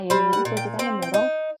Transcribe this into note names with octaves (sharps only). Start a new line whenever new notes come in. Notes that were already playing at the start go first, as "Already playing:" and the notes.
G3 C5
F#5
A#2
G5
C4 G5
G5
D#4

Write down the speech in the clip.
Ya dengan itu kita mendorong